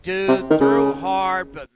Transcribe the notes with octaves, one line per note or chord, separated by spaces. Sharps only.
C3
D#3
C#3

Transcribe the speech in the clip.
dude, threw hard, but